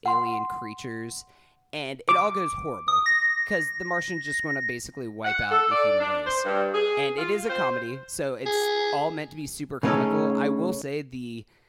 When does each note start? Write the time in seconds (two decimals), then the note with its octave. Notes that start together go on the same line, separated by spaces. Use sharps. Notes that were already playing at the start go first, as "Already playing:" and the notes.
0.06 F#5 C6
2.09 D6
2.88 D#6
3.06 A#6
5.25 F#5
5.51 A4
5.71 D5
6.00 D4
6.25 C5
6.44 G2
6.73 G#4
7.18 F4
7.49 C5
8.46 G#4
9.83 C#3 A3 B3 C#4 D#4 A4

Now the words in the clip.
alien creatures, and it all goes horrible because the Martians just want to basically wipe out the human race. And it is a comedy, so it's all meant to be super comical. I will say the